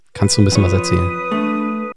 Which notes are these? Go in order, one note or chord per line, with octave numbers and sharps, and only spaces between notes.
B4
F2 F4 C#5 D#6
A3 D4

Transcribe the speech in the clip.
Kannst du ein bisschen was erzählen?